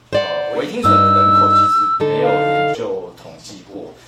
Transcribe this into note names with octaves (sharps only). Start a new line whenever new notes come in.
C5 D5 F#5
G2 D#4 E6
D3 D#4 A4
F5